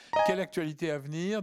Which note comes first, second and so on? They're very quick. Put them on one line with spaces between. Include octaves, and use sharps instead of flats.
A#5 D#5 G#5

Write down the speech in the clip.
Quelle actualité à venir?